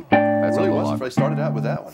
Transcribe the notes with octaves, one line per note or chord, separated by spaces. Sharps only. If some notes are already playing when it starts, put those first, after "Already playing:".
A2 A3 D4 D5 G5
D3 A3 C4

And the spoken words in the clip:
It That's really a little was. awkward. They started out with that one.